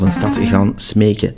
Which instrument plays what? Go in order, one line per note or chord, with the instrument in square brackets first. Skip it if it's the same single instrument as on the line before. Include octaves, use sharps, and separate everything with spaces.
[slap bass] F3
C4
C#4
A#3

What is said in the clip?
een stad gaan smeken.